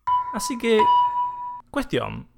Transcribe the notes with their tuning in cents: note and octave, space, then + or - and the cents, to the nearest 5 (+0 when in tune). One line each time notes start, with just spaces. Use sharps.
B5 +10
B5 -15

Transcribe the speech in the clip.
Así que, cuestión.